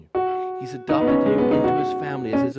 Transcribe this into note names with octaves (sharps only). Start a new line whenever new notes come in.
F#4
D#4
B3
C#4
G#3
B3
D#4
F#4
C#4